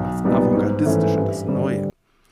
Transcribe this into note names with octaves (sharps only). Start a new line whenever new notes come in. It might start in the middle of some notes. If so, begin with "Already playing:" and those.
Already playing: B1
A#2 G3 B3 D#4
G#2
E3 A3 C#4
G2
D3 G3 C4